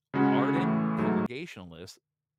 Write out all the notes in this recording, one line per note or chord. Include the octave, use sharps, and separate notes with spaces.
C#3 G#3 C#4 F#4
A2 E3 A3
G#2 F#3 A3